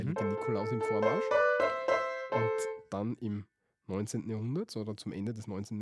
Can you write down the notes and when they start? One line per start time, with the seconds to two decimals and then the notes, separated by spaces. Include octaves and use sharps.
0.16 A4 C5
0.38 A4
0.59 A4
0.81 A4
1.02 A4 C5
1.31 B4 D5
1.60 C5 E5
1.88 C5 E5
2.32 A4 C5